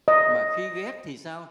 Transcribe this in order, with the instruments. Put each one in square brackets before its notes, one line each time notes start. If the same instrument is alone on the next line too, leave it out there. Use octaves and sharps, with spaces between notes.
[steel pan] D#5